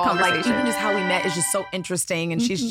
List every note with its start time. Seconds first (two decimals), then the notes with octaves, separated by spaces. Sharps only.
0.12 F4 E6 G6
0.43 D4 G5 B5